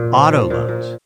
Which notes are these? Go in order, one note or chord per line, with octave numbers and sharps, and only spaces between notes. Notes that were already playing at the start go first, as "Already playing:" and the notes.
Already playing: A#2
F3
F3
A#2
A#2